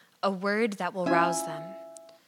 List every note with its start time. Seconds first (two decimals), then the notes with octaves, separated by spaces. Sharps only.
1.06 C#4 E4 F4 E5 G#5